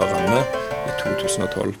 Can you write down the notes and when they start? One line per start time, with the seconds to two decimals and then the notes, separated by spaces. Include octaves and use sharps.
0.01 G3 G4
0.14 D3 G4
0.27 A#4
0.36 C4 D5
0.53 A3 C5
0.71 D3
0.88 D4
1.05 G3 C5
1.24 D3
1.40 D4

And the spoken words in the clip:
og rammer i 2012,